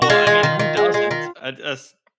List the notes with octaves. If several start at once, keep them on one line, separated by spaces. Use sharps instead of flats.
F#4
G#3 F4
G#3
D#3
D#3
G#3
G#3
D#3